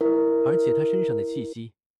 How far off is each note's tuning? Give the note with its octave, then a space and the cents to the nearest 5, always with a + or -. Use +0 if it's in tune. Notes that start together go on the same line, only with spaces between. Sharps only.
E4 +0 A#4 +0